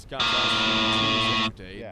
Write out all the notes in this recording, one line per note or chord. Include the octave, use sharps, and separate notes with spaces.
A2 A#3